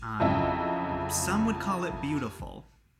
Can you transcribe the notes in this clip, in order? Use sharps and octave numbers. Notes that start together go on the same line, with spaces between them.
F2 C#3 F#3 E4 D#5 E5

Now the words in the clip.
um, some would call it beautiful,